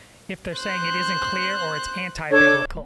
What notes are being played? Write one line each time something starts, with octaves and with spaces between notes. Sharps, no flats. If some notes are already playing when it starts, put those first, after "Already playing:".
C5 F#6
D4 A4 C#5 D6